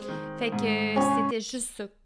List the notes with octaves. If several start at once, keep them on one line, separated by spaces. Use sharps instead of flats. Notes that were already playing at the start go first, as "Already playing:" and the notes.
Already playing: G#3 C4
D#3
G#2
C#4 G#5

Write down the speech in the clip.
Fait que c'était juste ça